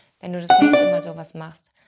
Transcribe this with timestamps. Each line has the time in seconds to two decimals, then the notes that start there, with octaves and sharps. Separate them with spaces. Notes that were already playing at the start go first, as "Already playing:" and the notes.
0.50 F#5
0.62 D4
0.73 D5